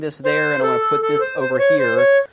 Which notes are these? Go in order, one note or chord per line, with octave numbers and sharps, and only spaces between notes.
C5
A4
A4
C5
C5
C5
C#5
C5
C#5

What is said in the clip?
this there and I'm going to put this over here.